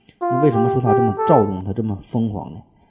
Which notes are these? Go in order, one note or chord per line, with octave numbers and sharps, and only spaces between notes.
F4
G4
G4
A4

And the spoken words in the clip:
那为什么说他这么躁动，他这么疯狂呢？